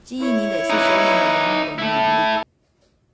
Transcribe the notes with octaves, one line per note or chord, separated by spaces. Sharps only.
E4 C#5
D#4 B4
E4 A4